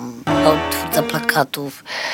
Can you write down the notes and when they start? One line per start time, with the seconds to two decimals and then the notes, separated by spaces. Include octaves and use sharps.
0.27 E2 D4 E4 C#5
0.93 A#3